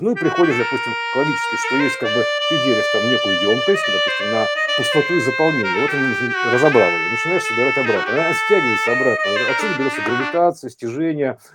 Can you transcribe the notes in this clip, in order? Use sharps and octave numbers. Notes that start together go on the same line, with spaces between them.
G4
F#4
F#4
G4
A4
A#4
A4
A#4
C5
D5
D5
D#5
D5
C5
D5
D#5
D5
D5
C5
A#4
A4
G4
G4
F#4
G4
G4
A4
A4
D#4
F#4
G4
A4
D#5
D#5
D5
C5
A#4
D4
D4
D#4
F#4
D4